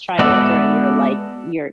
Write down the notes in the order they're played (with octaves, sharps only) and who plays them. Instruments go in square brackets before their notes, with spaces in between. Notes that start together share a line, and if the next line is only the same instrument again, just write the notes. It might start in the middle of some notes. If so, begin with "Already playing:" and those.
[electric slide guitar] G#3 B3 F#4 A4 D5 E5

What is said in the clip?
tried it during your like your,